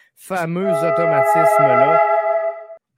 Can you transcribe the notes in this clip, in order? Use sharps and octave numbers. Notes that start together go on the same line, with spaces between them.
G#4 E5